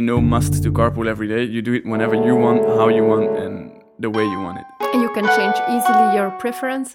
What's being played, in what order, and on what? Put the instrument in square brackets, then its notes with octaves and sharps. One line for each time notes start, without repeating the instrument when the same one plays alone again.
[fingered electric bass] F#1 D3
[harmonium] A2 D3 F#3 G#3 A3
[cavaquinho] G5 C6
G#4 C#5 C#6
A4 B4 D5 F#5
F#4 F#5 C#6